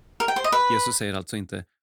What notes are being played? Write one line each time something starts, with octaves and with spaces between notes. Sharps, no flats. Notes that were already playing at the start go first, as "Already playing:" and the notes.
A#4
G5
C5
D#5
B4